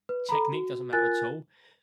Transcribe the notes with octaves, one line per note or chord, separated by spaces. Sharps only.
B4
A4 A#5 B5
F#4
F4 A#4 G#5 F#6 A6